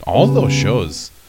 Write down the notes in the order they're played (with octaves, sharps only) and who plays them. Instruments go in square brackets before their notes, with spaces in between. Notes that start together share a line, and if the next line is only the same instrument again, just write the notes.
[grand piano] C#3 G3 B3